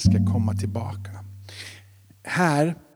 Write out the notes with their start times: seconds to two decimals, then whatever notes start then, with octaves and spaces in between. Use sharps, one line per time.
0.05 G2 F#3 A3 A#3